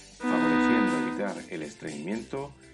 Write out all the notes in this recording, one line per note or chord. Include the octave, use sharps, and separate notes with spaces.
B3 D#4